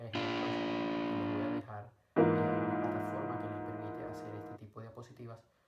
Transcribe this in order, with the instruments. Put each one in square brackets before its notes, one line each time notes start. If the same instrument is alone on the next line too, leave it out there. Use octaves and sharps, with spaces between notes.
[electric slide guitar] D4 F4
[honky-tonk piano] G#2 E3 A#3 F4